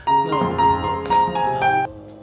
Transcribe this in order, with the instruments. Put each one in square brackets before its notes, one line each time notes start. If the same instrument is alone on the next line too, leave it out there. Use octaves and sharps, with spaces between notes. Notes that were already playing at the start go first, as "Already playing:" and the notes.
[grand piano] C#3 A#5
G#3
C6
F2
C#3 A#5
C#3
C6
G#3
F3 A#5
F3
G#5
C3
G5